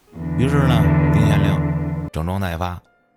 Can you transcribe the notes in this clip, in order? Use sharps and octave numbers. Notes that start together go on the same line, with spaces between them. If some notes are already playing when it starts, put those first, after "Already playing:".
E2 D3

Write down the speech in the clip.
于是呢，丁县令整装待发，